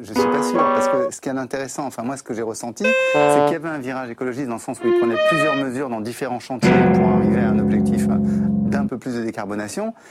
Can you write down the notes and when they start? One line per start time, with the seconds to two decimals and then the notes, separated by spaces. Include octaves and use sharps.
0.16 A#2 B3 G#4
0.55 G3 C#5 C#6
2.84 C5
3.15 D3
4.80 F4
5.16 D#5
6.63 C#2 F#2 F3 F#3 B3